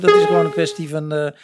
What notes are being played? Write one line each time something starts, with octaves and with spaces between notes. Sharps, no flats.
G#4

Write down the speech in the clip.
Dat is gewoon een kwestie van, eh,